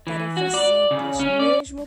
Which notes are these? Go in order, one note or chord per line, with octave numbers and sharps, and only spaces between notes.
E3
F#4
D5
C#3
C#4
D5